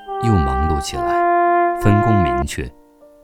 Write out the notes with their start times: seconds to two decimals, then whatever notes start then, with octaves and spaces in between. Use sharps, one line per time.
0.09 G4
0.94 F4
1.80 F4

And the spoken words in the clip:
又忙碌起来，分工明确。